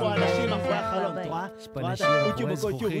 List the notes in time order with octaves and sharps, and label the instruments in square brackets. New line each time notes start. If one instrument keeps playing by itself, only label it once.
[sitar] F3 [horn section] A#4
[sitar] F3
C4
A#3
A3
[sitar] A3 [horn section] D5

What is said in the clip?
פה רגע, אנשים מאחורי זה החלון, הבית. את רואה? יש פה אנשים אתה? מאחורי יוטיוב, זכוכית.